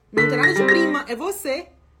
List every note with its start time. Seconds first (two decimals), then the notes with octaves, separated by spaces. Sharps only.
0.17 D3 B6
0.43 A#6
0.56 G3 C4
0.68 A#6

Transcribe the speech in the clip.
Não tem nada de prima, é você.